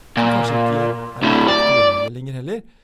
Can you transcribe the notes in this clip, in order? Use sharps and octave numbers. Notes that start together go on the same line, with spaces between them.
A#2
D2 A2
D5